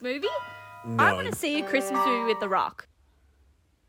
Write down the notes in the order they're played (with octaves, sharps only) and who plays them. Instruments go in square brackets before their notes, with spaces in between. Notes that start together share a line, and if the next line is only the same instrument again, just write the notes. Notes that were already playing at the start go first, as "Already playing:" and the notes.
[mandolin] D#5 F5 B5
[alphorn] G3 [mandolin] G5 C#6
[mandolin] C#5 A#5 B5 [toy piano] D6